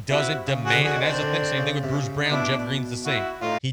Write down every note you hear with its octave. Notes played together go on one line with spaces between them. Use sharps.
C3 E4 F#4
C#3
F#4 G#4
D3
F#4 G#4
D#3
C4 D4
D#3
D3
C#3
C3
C#3
D#4
B2 D4 E4
E4 F#4
A2 D#4 F4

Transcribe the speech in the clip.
doesn't demand, and that's the thing, same thing with Bruce Brown. Jeff Green's the same. He